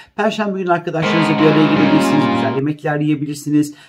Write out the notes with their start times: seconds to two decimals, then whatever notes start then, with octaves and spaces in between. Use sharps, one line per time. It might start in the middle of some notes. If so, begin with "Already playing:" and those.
1.03 A2 G#3 B3 A#4 C5
1.39 E3 F#3 F4
1.76 A#2 G3 C#4 F4 A#4 D#5